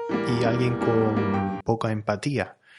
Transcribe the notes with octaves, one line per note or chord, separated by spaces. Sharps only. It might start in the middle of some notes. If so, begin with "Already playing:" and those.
Already playing: A#4
E3 G3 A#3
E2
E3 G3 A#3
E2
E3 G3 A#3
E2
E3 G3 A#3
G2 G5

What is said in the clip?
y alguien con poca empatía